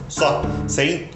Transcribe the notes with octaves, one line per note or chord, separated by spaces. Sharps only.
D2 F#4 F6
D1 G#2 D3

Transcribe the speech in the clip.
Só. Sem.